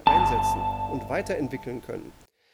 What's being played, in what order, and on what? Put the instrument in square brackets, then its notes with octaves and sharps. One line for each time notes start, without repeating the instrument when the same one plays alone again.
[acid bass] G1 [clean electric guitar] A5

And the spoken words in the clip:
einsetzen und weiterentwickeln können,